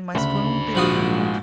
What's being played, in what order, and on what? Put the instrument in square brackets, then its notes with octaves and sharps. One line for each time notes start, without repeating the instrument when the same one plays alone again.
[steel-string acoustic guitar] D2 [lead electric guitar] G#2 B5 [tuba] C#3
[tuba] A#1 [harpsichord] F3 F#4 D#6